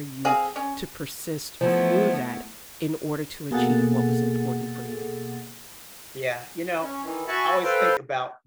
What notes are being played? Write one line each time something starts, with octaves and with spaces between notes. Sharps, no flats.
C4 G#4 F5
C#4
F3 A3 B3 E4
B2 A#3 G#4 A4 F#5 A6
C#4
D#3 E3
F#4 E5 G#5 A5 B5 C#6
A4 B4 C5 F5 G5